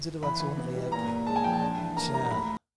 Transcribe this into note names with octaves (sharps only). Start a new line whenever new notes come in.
E3 B5
E3
B3
G3
A#2 A#5
A#2
G#3 A5
G#5
F3 G5
A5
D4
E3
A#3 A#5
G3 A#5
A#5
A2 B5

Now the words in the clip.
Situationen reagieren. Tja,